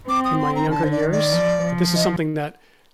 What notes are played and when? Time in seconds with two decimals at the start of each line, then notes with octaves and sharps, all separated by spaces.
0.09 C4 D6
0.25 D#6
0.40 C6
0.56 A#5
0.70 D3 A5
0.84 C5
0.91 D5
1.02 D#3
1.12 D5
1.32 F3
1.63 F3
1.95 D#5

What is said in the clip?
in my younger years, this is something that